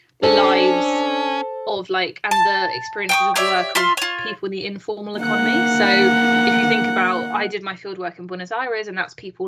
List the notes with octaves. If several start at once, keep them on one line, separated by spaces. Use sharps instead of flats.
C#4 D4 A4 C5
A5
G5 C#6 D#6
G4 C#5 D5 E5
F4 E5 C6 F6
F4 C#5
A#3 F#5